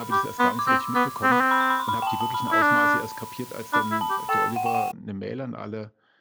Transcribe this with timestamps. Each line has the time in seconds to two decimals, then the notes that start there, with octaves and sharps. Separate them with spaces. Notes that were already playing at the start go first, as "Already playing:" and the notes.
Already playing: B5
0.12 G4 B5
0.39 B3 C6
0.59 D6
0.67 C4 E6
0.95 B3 D6
1.23 C4
1.32 B3
1.41 C4
1.51 B5
1.60 C6
1.70 B5
1.80 C6
1.89 B5
2.02 G5
2.07 A5
2.21 A5
2.34 B5
2.48 E4 B5
2.62 D4
3.73 D4 B5
3.91 E4
4.01 A5
4.10 G4
4.29 A4 G5
4.56 F#5
4.66 G5
4.75 F#5